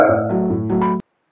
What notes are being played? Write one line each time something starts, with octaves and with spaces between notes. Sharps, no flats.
A2
F#3 A3
A2
F#3 A3
B5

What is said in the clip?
گھر۔